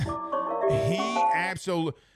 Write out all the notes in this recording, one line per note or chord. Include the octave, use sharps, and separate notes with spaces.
E4 D5 D6
D#4 C#5 D5 C6 C#6
E4 A#4 F5
G4 D5 E5
C#4 F#5 C#6
C5 F5 G5 A5